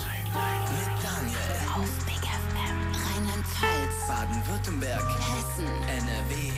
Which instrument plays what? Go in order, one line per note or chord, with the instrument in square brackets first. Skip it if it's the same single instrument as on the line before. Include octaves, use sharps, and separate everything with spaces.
[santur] G4 A#4 A5 D#6
[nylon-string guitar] F4
D4
G3
C4
[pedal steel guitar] G#3
[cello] E4
[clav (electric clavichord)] A4
[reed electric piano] G#5
C3 D#5 D6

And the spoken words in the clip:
Night, Night. Mit Daniel. Auf Big FM. Rheinland-Pfalz. Baden-Württemberg. Hessen. NRW.